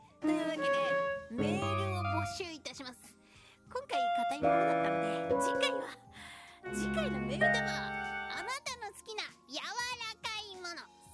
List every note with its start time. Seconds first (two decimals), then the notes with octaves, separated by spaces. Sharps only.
0.23 D#4
0.60 C#5
1.38 G#2 D3 C#5
1.62 G2 E4 C#5 D6 D#6
2.05 F5
3.93 F5
4.42 E3 C#4 D5 F5
5.30 C#4 B4 C#5
5.55 C5
6.64 C#2 B2 G#3 F4 F#4
7.41 G4 A4 D#5 F5 F#5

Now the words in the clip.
というわけで、メールを募集いたします。今回硬いものだったので、次回は、次回のメールでは、あなたの好きな柔らかいもの、好